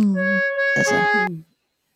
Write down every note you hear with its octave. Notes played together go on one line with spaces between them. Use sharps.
C#5
C#5
G#4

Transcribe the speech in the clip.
Mm. Mm. Altså, Mm.